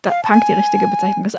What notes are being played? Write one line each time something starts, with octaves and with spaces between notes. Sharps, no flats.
F5
A5
G#5